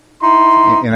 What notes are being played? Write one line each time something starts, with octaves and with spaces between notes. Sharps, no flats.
D#4 E4 C6